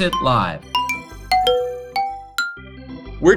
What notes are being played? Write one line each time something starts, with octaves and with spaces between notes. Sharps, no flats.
C6
B5
D7
F#5
B4
G5
F6